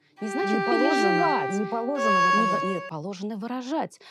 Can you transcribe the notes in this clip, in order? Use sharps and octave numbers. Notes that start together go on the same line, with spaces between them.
G4
C#5